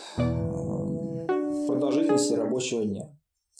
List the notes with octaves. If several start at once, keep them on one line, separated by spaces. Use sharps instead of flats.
E2 B2 E3 D5
D4 F#4
G#4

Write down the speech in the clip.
э, продолжительности рабочего дня.